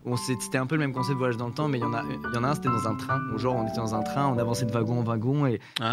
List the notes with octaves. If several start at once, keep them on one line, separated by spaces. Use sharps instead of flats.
G3 A5 C6
G3
C4
C4
F#3 B5 D6
F#3
C3
A3
D3 B5 D6
D2
D2 D6 F#6
F#3
C3 C6 E6
C3
C3 D6 F#6
C2
F#3 E5 G5
D2
F#3 D5 F#5
F#3
C2 B4 D5
C3
E3
E3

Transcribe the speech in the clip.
C'était un peu le même concept de voyage dans le temps, mais il y en a, il y en a un, c'était dans un train. Où genre, on était dans un train, on avançait de wagon en wagon et Ah,